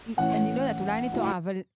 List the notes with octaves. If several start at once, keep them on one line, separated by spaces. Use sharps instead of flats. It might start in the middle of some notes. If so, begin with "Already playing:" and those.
A2 E3 C#4 F#5
B2 A3 E4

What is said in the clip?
אני לא יודעת, אולי אני טועה, אבל